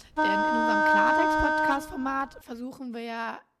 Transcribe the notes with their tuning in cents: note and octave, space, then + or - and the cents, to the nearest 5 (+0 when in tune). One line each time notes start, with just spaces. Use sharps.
D#4 -10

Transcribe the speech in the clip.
Denn in unserem Klartext-Podcast-Format versuchen wir ja